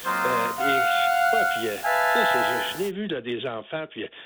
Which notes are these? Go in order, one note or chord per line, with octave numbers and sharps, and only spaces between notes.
F#3 A#3 C4 F4 C5 D#5
F5 F#5
B4 E5 F5 G#5 A5